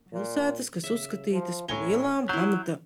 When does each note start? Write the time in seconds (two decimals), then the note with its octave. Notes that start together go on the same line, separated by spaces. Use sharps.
0.13 A#2
0.84 C#3 E5
1.32 F3
1.68 A2 C#4 C#5 G#5 A#5 G7
2.29 F#3 E4 C6 G6